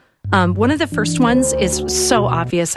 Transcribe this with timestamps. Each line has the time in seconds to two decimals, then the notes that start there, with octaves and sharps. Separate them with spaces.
0.25 G2
0.92 E3 D4
1.27 D2 C5
1.73 F#4
2.12 B2